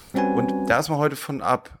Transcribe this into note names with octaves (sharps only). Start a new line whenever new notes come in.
G3 C4 C#4 F#4 B4 G#5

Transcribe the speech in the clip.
Und da ist man heute von ab.